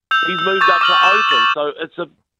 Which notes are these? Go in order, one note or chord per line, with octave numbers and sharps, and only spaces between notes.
E6 G6 F7
E6
C#6 D6 G6 A6
D6 F6 F#7
E7
A6 F#7